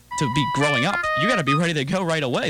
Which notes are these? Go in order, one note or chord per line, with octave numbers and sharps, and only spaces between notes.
B5
B5
D5
F4
D#5
D#6